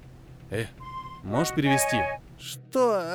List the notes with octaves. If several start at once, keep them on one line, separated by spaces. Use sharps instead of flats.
C6
F#4 D#5
C#5 D#5 G#5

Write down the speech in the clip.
«Э, можешь перевести?» «Что?